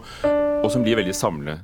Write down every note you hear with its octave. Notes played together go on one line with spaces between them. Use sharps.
D4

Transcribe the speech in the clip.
Og, og som blir veldig samlende.